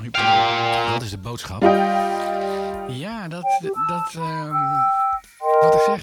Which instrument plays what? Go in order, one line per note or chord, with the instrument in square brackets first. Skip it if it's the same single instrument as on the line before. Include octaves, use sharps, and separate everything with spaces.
[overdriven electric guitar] A#2 F5 [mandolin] G4 G5
[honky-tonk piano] G3 F4 D#5 G5
[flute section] C#5 G5
G4
A5 E6
B5
G5 E6
A#4 D#5 G5 C6